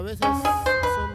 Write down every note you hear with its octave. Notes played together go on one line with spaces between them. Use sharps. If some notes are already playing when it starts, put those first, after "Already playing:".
C#4
G#4
C5
B4